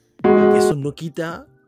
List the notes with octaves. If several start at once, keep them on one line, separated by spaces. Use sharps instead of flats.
G#3 F#4